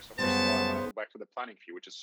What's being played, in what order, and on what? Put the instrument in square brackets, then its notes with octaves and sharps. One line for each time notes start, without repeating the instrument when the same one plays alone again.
[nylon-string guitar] F#2 G3 [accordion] C#3 C5 [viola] B3 [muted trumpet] A5